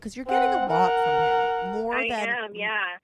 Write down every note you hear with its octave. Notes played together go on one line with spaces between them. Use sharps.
C4 F#5
A#4 F#5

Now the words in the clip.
Because you're getting a lot from him, more I than am, yeah.